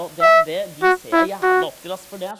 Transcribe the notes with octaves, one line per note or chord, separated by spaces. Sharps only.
E5
F#4
E4
F#4